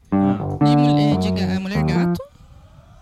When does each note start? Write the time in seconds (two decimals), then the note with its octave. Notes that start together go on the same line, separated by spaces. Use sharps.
0.12 G2
0.40 G1
0.61 D3
1.12 F#2
1.75 D#2
1.96 F3